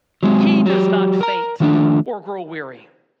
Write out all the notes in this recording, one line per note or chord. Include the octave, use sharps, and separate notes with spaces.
F#3 G#3 B3 C4
F#3 G4
A#4 A#5
D#3 F3 A3 D4